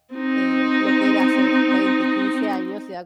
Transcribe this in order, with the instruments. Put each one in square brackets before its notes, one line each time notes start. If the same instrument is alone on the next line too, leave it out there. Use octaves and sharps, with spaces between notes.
[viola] C4 D#4